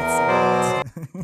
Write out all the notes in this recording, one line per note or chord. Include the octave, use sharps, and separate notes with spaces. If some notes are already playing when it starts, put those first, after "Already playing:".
Already playing: E2 A#4
B2 F#3 C5 D5